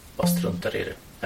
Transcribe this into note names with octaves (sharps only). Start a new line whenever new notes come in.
F3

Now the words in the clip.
bara struntar i det.